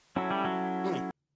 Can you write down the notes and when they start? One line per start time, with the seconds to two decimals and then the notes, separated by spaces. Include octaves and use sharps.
0.16 F#3 C#4 E4 A4 E5
0.31 G3
0.45 F#3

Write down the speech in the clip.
Hmm.